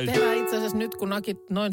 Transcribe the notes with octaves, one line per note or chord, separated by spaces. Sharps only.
F#4 A4 A5